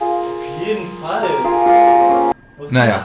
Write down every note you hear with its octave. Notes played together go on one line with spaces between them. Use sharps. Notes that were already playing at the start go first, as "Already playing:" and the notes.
Already playing: F4 G#4 A#4
G4 A#4
F4 G#4
F4 G#4
G4 A#4
C4
A#3 C#4